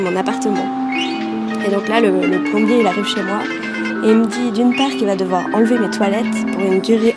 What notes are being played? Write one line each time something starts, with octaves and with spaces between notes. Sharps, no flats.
C4 G5
C4
F#4
C4
E4
A3
A4
A4
A4
D4
D4
D4
A4 A5
A4 C6
B3 E6
B3 F#6
E4 A6
A4
G6
A3
F#6
E4
G4 E6
G4
G4
G4
C4
C4
C4
G4
A6
E4 G6
A3 F#6
B5
A3 A5
A3 E5
G4
C4
G4
C4